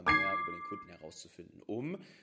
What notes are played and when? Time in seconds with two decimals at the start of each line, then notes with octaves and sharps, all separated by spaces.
0.06 D6 G#6 C7